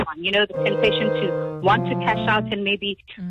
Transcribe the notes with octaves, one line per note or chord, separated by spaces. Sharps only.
D#3 B4 C5
C3 F3 F#3
B1 A3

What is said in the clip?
one. You know, the temptation to want to cash out and maybe mm-hmm.